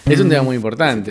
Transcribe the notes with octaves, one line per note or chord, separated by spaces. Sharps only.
C#3